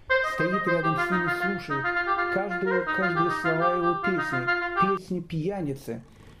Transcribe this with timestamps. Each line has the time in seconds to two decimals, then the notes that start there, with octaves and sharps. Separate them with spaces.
0.10 C5
0.24 D#5
0.39 C5
0.53 D#5
0.68 C5
0.83 G4
0.98 F4
1.12 D#4
1.27 F4
1.41 F4
1.70 D#4
1.84 F4
1.96 F4
2.07 G4
2.18 F4
2.28 F4
2.50 F4
2.66 A#4
2.72 C5
2.87 D#4
3.02 F4
3.16 G4
3.30 D#4
3.45 F4
3.60 G4
3.82 G4
4.03 F4
4.18 D#4
4.32 F4
4.47 F4
4.61 F4
4.76 G4